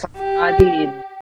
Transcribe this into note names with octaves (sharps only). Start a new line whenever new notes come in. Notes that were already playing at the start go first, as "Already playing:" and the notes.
G4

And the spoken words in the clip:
هذه